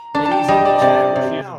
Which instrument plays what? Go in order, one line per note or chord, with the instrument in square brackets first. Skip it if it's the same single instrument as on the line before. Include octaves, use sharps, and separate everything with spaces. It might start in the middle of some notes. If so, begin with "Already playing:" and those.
Already playing: [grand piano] A#5
[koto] D4 [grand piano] A5
[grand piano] A5
G5
[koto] G3 [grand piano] D#5
[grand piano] D5
[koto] C3 [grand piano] D5
[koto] C3